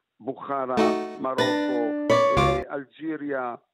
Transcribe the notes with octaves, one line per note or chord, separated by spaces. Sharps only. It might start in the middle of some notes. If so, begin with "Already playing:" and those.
A3 D#4 F#4
D4 B4 A6 A#6
C#5 D5 B5
C#2 F4 D6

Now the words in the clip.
בוכרה, מרוקו, אלג'יריה